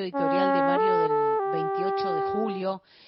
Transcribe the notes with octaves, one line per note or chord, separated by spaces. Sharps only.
C#4
A4
A4
G4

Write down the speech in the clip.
editorial de Mario del 28 de julio.